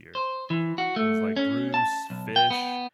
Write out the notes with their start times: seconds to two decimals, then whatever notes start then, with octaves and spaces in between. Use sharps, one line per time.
0.15 C5
0.50 E3
0.78 F#4
0.96 A3
1.36 C#4
1.74 A5
2.10 B1
2.36 G5
2.50 B3